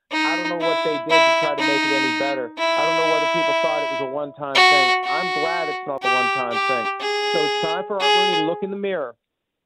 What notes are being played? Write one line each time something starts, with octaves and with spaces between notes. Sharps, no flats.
D#4
E4
E4
D#4
E4
F#4
F#4
G4
G4
G#4
G#4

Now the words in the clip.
I don't know what they did to try to make it any better. I don't know whether people thought it was a one time thing. I'm glad it's not a one time thing. So it's time for Art Rooney to look in the mirror.